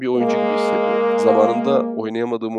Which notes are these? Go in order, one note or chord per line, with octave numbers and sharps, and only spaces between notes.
G#3 A#3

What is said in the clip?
bir oyuncu gibi hissediyorum. Zamanında oynayamadığım